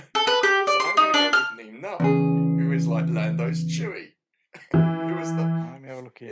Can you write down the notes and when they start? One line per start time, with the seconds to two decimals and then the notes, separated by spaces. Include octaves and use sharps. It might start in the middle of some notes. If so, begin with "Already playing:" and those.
0.15 A4
0.27 B4
0.43 G4
0.67 D5
0.80 C6
0.97 D#4
1.14 D4
1.33 F6
2.00 E2 C#3 G#4
4.74 E3